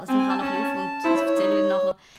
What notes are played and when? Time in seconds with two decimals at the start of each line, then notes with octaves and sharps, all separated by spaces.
0.08 C4 G#5
0.19 G#5
0.30 A5
0.40 C#4 A5
1.04 E4 C5
1.15 C#5
1.26 C#5
1.36 D#4